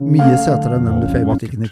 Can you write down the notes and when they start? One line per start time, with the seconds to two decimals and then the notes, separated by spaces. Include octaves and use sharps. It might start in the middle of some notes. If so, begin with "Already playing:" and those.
Already playing: C#3
0.19 A3 F5
0.47 D3
0.73 F2
1.00 C#4